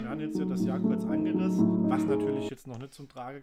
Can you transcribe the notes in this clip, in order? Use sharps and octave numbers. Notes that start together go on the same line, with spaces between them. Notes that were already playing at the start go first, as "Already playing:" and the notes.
Already playing: A3
D#4
F#3
A2
A3
D#4
F#3
A2
D#4
G#4